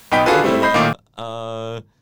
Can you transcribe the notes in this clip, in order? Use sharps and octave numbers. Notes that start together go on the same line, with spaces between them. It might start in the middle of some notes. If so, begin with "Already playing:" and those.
B1 B3 D#4 G5 B5 B6
D4 F4 F#4 G#4 A4 B4
G3 A3 C4 E4
D#5 B5 G6 C7
A#2 D#3 A3 A#3